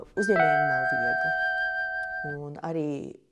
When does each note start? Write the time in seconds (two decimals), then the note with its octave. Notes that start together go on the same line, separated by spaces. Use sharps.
0.17 G6
0.36 E5 F#5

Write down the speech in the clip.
uzņēmējiem nav viegli. Un arī